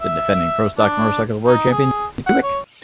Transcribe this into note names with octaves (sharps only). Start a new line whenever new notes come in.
E5
D4
D#4
G#4
F#5
C#5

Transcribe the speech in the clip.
in defending Pro Stock Motorcycle World Champion Buick.